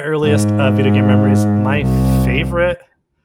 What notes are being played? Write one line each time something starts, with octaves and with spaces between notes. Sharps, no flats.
G#2
C2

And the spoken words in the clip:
earliest uh, video game memories. My favorite